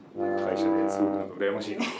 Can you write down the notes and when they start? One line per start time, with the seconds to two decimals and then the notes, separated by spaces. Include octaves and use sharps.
0.15 G2 F4
0.56 E4
0.97 D#4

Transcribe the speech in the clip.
なんか会社ですごくなんか羨ましい